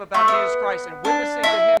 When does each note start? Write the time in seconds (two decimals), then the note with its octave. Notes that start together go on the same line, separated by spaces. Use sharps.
0.14 A3
0.28 B3
1.05 D4
1.43 E4